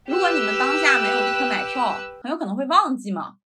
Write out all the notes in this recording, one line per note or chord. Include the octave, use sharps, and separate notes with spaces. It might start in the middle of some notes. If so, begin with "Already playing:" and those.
G4 B4 E6 F#6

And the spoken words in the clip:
如果你们当下没有立刻买票，很有可能会忘记嘛。